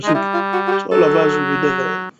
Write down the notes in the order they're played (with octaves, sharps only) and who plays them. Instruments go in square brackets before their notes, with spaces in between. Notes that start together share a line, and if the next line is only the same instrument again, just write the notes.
[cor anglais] G#3 [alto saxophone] D#4
[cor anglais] G3 [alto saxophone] E4
[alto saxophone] F4
F#4
F#4
G4
[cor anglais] F#3 [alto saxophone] A4